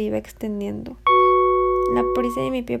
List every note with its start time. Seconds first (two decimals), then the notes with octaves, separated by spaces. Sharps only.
1.07 F#4 B4 C#6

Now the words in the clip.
iba extendiendo. La prisa de mi pie